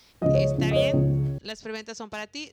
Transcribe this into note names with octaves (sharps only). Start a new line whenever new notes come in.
C#2 C#3 F3 D#5
C#5
C#2 C#3 F3
D#5
C#5
C#2 C#3 F3